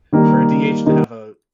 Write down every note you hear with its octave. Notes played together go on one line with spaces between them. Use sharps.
D#3 G3 A#3 D#4
D#3 G3 A#3 D#4